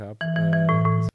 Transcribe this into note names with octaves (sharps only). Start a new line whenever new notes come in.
E3
E3
E3
A2
A2